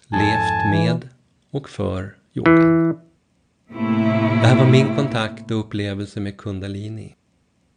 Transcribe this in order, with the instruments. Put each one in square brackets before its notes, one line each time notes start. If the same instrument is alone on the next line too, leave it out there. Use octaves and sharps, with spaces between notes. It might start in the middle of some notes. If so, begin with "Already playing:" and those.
[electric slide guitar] F2 G#2 A4 [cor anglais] G#5 [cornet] A5
[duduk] E3
[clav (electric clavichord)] E3
[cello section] A2 C3 A3 A#3 E4